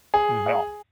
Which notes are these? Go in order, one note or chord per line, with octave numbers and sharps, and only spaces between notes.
G#4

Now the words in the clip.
Mhm. Alors,